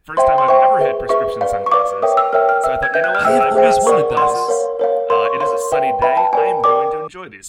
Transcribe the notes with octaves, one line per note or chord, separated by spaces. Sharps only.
C5 E5 G5 C6
C6
C5 E5 G5 C#6
G#4 B4 E5
G#4 B4 E5 C#6
B4 D5 F5
C#6
B4 D5 F5 D6
A#4 C#5 E5 G5 D#6
E6
A#4 C#5 E5 G5 F6
F6
B4 E5 G5 E6
G#6
B4 E5 G5 G6
F#6
F6
G#4 C5 E5 G5 E6
E6
G#4 C5 E5 G5
A#4 D5 F#5 C#6
A#4 D5 F#5 C6
A#4 C#5 F5
A#4 C#5 F5
A#4 C#5 F5 C6
C#6
A#4 C#5 F5 C6
B4 E5 G5
B4 E5 G5 B5
A5
A#4 D5 G5 G#5
A#4 D5 G5 D6